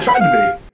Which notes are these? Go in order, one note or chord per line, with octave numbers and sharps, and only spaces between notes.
B5
F#5
F5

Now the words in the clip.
I tried to be.